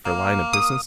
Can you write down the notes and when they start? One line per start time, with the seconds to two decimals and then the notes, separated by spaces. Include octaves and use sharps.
0.05 A#3
0.53 D#6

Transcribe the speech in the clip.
for line of business